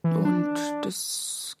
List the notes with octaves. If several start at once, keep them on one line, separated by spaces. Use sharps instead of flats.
E3
D4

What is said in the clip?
Und das